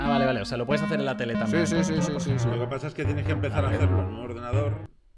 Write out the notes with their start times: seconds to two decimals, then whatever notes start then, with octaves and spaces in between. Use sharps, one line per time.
0.06 A#3
0.71 G#3
1.35 G#3
1.55 G#3
1.76 F#3
1.98 F3
2.29 B2
2.40 A#2
2.50 B2
3.05 G2
3.25 G2
3.58 F#2
3.67 G2
3.76 F#2
4.53 G#2